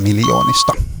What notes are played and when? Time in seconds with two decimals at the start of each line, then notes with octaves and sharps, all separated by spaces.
0.24 C#6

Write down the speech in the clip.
miljoonista,